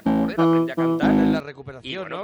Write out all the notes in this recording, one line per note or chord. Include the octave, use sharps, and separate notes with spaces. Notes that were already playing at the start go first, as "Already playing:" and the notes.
A1
E3
E3
G#1